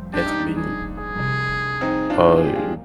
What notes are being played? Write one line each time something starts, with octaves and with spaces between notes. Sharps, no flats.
D4 G4
D#4
D4
G#4
G#4
C4 D#4
D4 F4
G#4
G4
F4 G#4